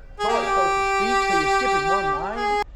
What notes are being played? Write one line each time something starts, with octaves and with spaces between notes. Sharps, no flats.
G#4
A#3 G4
G#4